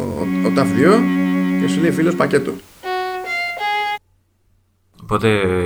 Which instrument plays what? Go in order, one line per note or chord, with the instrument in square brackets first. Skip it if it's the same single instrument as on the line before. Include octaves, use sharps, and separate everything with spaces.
[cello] F#3 C#4
[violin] F#4
F5
G#4